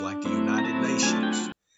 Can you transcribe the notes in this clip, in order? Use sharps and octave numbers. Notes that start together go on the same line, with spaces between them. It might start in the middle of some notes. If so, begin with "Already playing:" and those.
Already playing: D4
F#3 A3 C4 E4
A#5
F#3 A3 C4 E4 A5
F#3 A3 D4 F4 G#5
A5
G5
F#5